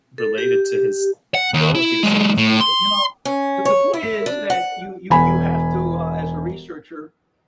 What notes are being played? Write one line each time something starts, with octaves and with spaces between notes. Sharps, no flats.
A4
G4
F#5
D#2
E4
F#3 G#3
A2
C6
C#4
C#5
E4
D4
F#5
E1 G#5 B5